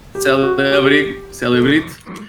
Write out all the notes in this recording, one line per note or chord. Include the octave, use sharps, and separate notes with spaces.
G4
F#4
G4
A4